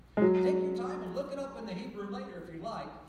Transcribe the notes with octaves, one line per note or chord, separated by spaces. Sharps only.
G#3
F#3